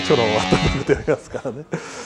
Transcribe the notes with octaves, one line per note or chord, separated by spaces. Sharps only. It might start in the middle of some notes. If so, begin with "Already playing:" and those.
Already playing: F#2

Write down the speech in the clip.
ちょろん終わったとこで読みますからね。